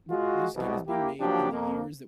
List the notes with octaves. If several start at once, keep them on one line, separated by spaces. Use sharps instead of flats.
G#3 F4 F#4
C2 B2
A#3 E4 G4
F3 F#3 A#3 D4 G4
F2 A#3